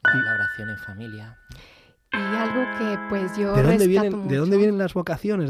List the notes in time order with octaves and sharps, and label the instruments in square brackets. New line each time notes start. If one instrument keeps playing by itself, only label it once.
[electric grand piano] F#6 A6
[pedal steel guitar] G#3 E4 A4 C5